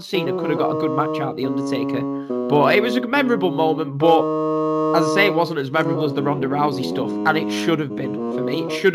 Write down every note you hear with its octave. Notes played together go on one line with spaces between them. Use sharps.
E3
F#3
E3
D#3
C#3
B2
C#3
D#3
E3
E3
D#3
C#3
G#2
F#2
E2
F#2
G#2
F#2
E2
F#2
G#2
G#2
G#2
A#2
B2
E3
D#3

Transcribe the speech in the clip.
Cena could have got a good match out The Undertaker. But it was a memorable moment. But as I say, it wasn't as memorable as the Ronda Rousey stuff. And it should have been for me. It should